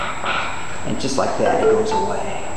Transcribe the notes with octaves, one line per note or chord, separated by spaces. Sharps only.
B4
A4
A5